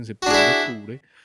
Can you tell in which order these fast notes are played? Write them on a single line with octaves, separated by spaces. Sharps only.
F#4 D4 G#4 E4